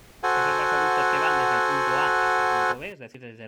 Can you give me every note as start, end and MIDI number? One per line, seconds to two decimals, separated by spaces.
0.23 2.72 66
0.23 2.72 69
0.23 2.72 72
0.23 2.72 78
0.23 2.72 80